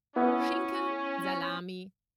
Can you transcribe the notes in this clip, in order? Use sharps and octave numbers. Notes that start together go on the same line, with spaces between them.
B3 C#4 E4